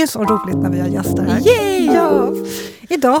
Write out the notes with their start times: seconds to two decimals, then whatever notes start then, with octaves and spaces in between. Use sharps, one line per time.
0.24 G5 B5 C6 D#6 E6
0.50 G#1 C#3
1.04 G1 C#2 F#2
1.58 D4
1.88 F4 G4 A4 F#5
2.09 G3 E4 G#4 A#4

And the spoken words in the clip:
är så roligt när vi har gäster här. Yay! Ja. Idag